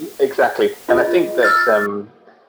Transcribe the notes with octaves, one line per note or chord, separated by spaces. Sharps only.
F4 G#4 D#5
E6 F6 A6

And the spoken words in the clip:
exactly, and I think that um,